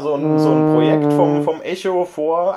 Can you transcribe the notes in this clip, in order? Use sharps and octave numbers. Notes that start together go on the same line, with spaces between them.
D#3
D3